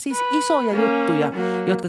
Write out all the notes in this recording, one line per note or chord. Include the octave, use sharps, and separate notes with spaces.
B4
A#3 C#4
F#3 A#3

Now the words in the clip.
siis isoja juttuja, jotka